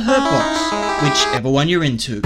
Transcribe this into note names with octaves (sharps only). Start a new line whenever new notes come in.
C#4
E4
D#4
E4
G#3
E4
G4
E4
G4
G#4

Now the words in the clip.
hurt box, whichever one you're into.